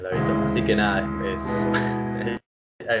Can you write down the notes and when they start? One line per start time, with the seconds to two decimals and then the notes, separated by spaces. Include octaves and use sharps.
0.12 D2 C#3 E3 G#3 C4
1.45 B2 G#3 B3 E4